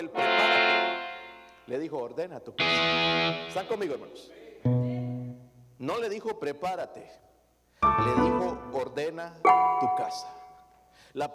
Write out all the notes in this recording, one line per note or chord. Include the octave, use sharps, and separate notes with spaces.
F#3 A3 C4 F4
E3 G#4
B2
C#2 A3 A4 D6
A2
C2 B3 B4
G#4 F#5 B5